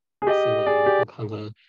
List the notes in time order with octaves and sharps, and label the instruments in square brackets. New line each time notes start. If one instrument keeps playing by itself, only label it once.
[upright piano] G#4
[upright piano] G4 [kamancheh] D#5
[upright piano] G#4 [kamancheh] D5
[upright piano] G4